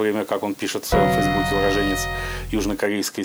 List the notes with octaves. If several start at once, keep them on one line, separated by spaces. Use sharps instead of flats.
F1 D3 F#3 B4 D#5 F5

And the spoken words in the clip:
время, как он пишет в своем фейсбуке, уроженец южнокорейской